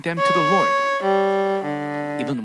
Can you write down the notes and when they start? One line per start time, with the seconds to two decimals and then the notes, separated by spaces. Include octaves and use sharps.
0.19 C#5
1.03 G3
1.64 D3